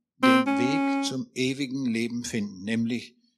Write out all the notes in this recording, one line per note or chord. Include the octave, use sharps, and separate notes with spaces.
C4
C#4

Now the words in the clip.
den Weg zum ewigen Leben finden, nämlich